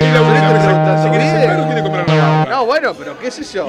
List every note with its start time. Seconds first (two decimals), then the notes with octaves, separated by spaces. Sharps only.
0.01 D#3
2.08 D#3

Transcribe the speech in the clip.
Es la única mesa. ¿Se quiere sentar o quiere comer en la barra? No, bueno, pero qué sé yo.